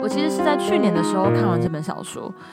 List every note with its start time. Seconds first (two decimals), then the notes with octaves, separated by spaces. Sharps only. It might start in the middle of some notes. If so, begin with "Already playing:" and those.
Already playing: C4
0.11 G3
0.39 F4
0.68 G#3
0.95 D#4
1.24 A#2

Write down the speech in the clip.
我其实是在去年的时候看完这本小说，